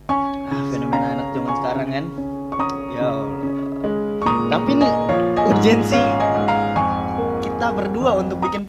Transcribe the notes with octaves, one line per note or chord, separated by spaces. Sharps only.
C#4 G#5 C#6
C#3
C#4 F5 A#5
C#4
G#5 C#6
C#3
C#4
C#6
C#4 A#5 D#6
C#3
C#4
G#3
C#6
A#2 A#5 D#6
A#2
D#5 G#5
F3 C#5 F5
D#5 G#5
G#2
C#4 C#5 F5
D#5 G#5
G#2
F5 A#5
F2 G#5 C#6
A#3
A#3
F2
A#5 D#6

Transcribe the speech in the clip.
Ah, fenomena anak zaman sekarang kan? Ya Allah. Tapi nih urgensi kita berdua untuk bikin